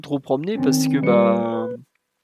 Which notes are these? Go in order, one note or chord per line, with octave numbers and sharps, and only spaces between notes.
D#3 C4 C#4
G3 B4 C#7
B4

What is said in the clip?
trop promené parce que bah